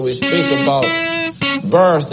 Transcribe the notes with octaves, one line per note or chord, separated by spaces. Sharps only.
C#4
E4
C#4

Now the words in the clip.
we speak about birth,